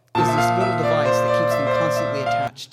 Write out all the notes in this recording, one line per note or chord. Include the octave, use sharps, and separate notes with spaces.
A#2 F3 A5
E5
F5
E5
D5
C5
D5
E5
C5
D5
E5
F5